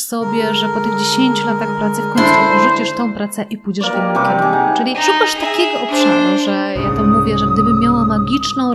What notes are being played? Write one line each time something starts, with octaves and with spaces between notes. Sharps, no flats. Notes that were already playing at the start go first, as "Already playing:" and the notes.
D3 G#3 A#4
D4 E4 C5 C6
A#3 D5
G4 D#5
C3 G3 D6
D#4 G#4
F#5
D#4
G#4 E5
D4 C5
C2 G#2 C#3 D#6